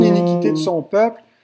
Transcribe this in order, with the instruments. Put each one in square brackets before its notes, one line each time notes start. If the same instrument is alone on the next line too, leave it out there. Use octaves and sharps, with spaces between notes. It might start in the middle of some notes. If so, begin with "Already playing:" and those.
Already playing: [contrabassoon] F3
D#3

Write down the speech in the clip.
l'iniquité de son peuple,